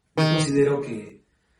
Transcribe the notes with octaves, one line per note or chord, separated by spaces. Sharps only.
D#3